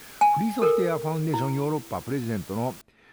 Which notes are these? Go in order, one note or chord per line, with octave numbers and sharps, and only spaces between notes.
G#5
A4 A#4
E4